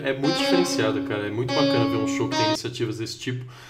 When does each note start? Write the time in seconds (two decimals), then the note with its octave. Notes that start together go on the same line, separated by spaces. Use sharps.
0.24 C4
0.38 C#4
0.52 C4
1.49 C#4
2.32 D#4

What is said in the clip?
é, muito diferenciada, cara. É muito bacana ver um show que tem iniciativas desse tipo.